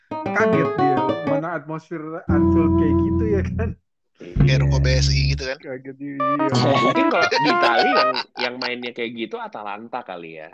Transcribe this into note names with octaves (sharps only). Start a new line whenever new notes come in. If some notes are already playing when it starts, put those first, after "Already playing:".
D#4
G3
A3
C#3
G#4
F#4
D#4
D5
C#4
E1 F2 F#3 E4
C#2 C#3
D5
D#4
B2
C#6
E4
F5
A#5
F4
F#5
D#5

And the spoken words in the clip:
kaget dia mana atmosfer Anfield kayak gitu ya kan Kayak Iya. ruko BSI gitu kan. kaget iya Mungkin kalau di Itali yang yang mainnya kayak gitu Atalanta kali ya.